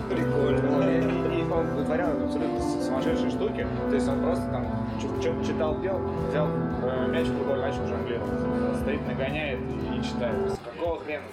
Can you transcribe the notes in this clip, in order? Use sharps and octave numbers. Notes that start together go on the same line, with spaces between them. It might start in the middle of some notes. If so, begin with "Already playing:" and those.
Already playing: C2 A3
C2 B3
C3 B3
C2 C4
E3 E4
C2
C3 E4
E3
E2 C4
E2
E2 D4
E2
D3 F4
E2 D4
E2 C4
A3
F3 B3
B1 A3
B1
A3
B1
B3
B1
B1 A3
B1
B1
A2
F2
F1
F1
F1
F1
F1
E3
E3
B2 A3
F1
F1 B3
B2
F1 B3
E2
F1 A3
F1
D2 B3
A3
F3 B3
D2
D2
D2
D2
C3
D2
B2 A3
B2
A3
B1 G3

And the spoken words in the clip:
Прикольно. Вот, и, и- и он вытворял абсолютно сумасшедшие штуки. То есть он просто там что-то читал, пел, взял э, мяч в футбол, начал жонглировать. Стоит, нагоняет и, и читает. То есть какого хрена?